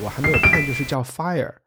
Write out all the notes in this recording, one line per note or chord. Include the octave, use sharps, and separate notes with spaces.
C7
E7
D7
B6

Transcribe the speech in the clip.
我还没有看，就是叫《Fire》，